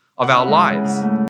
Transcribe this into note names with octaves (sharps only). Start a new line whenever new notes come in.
F#5
C#3 E4 E5
G#3
C#3
G#2
A3